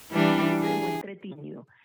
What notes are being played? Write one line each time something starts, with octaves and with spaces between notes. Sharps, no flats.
E3 G3 D4
G#4